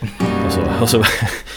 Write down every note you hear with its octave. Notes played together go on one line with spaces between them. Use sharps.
F#2 B2 F#3 G3 A#3 C#4 D#4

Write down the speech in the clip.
Och så, och så